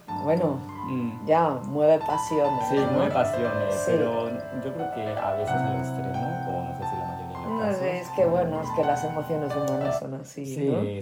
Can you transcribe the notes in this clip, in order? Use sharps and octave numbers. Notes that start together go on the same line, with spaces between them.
G2 D3 F#3 A5
C6
B5
A5
B5
B5
A5
G5
G2 D3 G3 D4 D5
E5
C5
D5
D5
C5
D5
D5
C5
D5
F#5
E5
D5
E5
G5
C3 F#3 C4 E4 F#5
G5
A5
C6
B5
A5
E2 B2 A3 D4 G5
C6
B5
A5
G5
F#5
D5
E5
D5